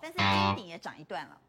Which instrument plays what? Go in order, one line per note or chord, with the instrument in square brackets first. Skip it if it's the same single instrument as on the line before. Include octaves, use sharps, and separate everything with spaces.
[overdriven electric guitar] G2